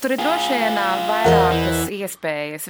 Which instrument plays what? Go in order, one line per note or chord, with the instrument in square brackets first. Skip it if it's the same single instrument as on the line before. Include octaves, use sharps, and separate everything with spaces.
[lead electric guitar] F4 G#4
[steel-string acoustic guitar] E2 C5 D#5 [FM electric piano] A#4 F#5
[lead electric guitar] E3